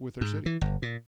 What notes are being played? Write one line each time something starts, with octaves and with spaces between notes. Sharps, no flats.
G#2
E3
G1
A#2